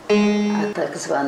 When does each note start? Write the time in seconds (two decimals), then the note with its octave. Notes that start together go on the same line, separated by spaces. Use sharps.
0.10 G#3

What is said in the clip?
a tzv.